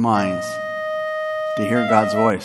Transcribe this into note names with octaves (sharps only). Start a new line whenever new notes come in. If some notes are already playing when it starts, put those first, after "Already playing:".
D#5
F5
E5
D#5
E5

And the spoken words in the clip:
minds to hear God's voice